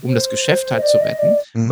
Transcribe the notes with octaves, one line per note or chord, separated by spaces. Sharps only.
C5
D#5
D5
D#5
D5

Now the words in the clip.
um das Geschäft halt zu retten. Mhm.